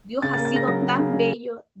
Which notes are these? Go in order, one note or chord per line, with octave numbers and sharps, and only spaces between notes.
C#3 A6
A6
A#3
A6
C#3 A#6
F#3 A#6
C#3
C#3
C#3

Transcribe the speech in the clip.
Dios ha sido tan bello,